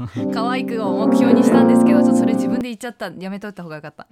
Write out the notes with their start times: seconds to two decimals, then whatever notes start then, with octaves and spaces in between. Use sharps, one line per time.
0.16 D3 G3 C4 D4
0.83 B2 G3 C4 D4
1.02 C#4
1.06 A#3 C4
1.30 A3 B3
1.51 A#2 F3 G#3 A#3 C4
1.85 C4 D4
2.19 B2 G3